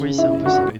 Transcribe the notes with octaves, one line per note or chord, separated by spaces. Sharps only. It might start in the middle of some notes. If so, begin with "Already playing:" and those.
Already playing: C#3
E4
D3 F#4